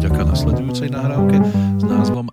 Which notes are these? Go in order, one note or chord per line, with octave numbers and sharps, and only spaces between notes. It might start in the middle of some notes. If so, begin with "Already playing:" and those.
Already playing: D#2 D#3
D2 D3
C3
B2
B2
C3
G2 G3
G3
G#2 G#3
G2 G3
G#3
B3
G#3